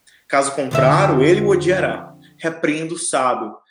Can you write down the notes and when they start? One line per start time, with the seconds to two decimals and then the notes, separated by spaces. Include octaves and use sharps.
0.71 F2 D3 E5